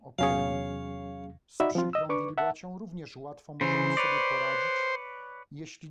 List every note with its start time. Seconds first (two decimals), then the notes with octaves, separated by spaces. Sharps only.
0.19 E2 C3 F#3 B3 C#4 G#4 C#5 F5
1.60 D#4 F#4 D5 E5 B5
1.75 F3 C4 F4
1.93 D#5 E6
2.09 D4 B4 C#6 D6
2.38 E5 F#5 A5
3.61 C#3 E3 C5
3.97 B4 C#5 D5